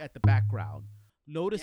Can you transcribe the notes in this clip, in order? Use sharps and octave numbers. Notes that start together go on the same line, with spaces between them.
G#2